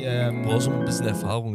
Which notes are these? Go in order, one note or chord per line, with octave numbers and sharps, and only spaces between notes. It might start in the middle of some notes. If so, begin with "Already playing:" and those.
Already playing: B2 E3 C7
A3
C7
C#4
F#6
E3
F3 G6
G#3